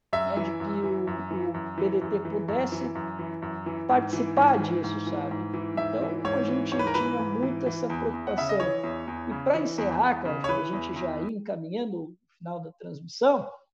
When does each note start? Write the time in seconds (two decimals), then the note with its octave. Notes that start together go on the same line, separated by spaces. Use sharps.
0.13 F#2 E5
0.37 E3
0.60 F#2
0.83 E3
1.07 F#2
1.31 E3
1.54 F#2
1.78 E3
2.01 F#2
2.25 E3
2.48 F#2
2.72 E3
2.95 F#2
3.19 E3
3.42 F#2
3.66 E3
3.90 G#2
4.13 E3
4.37 G#2
4.60 E3
4.84 G#2
5.07 E3
5.31 G#2
5.54 E3
5.77 G#2 E5
6.01 E3
6.25 G#2 C#5
6.48 E3
6.72 G#2 C#5
6.79 B4
6.87 A#4
6.94 E3 B4
7.19 G#2
7.43 E3
7.66 E3
7.90 E2
8.14 E2
8.27 F#5
8.37 C#3 E5
8.49 D#5
8.60 E3 C#5
8.83 E2
9.08 E2
9.31 C#3
9.54 E3
9.78 E2
10.02 E2
10.25 C#3
10.44 C#5
10.49 E3 B4
10.73 E2
10.96 E2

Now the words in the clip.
né, de que o, o PDT pudesse participar disso, sabe? Então, a gente tinha muito essa preocupação. E para encerrar, Cláudio, para a gente já ir encaminhando o final da transmissão,